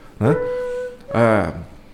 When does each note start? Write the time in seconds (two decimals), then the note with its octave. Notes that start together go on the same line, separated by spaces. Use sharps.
0.25 A4
0.32 B4
1.09 C#5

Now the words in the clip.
né? Ah,